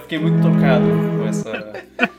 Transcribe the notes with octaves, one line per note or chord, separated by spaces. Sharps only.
E3 G#3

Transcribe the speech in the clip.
fiquei muito tocado com essa.